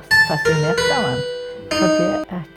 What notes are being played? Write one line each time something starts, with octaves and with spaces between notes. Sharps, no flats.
A5
A#4
B4
D#4